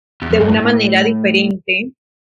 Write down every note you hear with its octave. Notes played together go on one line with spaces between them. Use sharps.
E2
F2
G2
A2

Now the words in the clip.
de una manera diferente?